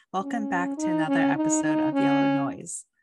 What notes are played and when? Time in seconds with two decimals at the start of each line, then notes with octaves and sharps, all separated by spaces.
0.21 C#4
0.78 D#4
1.08 C#4
1.35 D#4
1.64 D#4
1.93 C#4